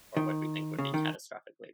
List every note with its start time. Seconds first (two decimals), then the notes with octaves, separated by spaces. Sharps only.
0.17 D#3
0.79 C#3
0.94 D#3